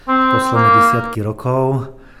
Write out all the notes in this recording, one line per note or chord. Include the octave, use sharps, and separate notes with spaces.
C4
A#3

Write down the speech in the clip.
posledné desiatky rokov,